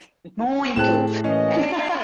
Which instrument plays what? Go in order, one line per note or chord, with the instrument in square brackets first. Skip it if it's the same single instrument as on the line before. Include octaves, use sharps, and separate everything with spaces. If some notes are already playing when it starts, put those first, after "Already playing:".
[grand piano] A2 A5 [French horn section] C3 A3 G#4 [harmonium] C4 [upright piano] F#6 E7
[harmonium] E3 [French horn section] G3 A#3 D#5 [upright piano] C#4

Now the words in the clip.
Muito. É.